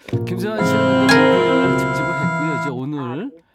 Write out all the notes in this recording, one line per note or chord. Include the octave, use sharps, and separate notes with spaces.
A#1 A#3
G#2 C3 E3 C4 E4 F5
A#4 G#5
C#2 B2 F#3
E3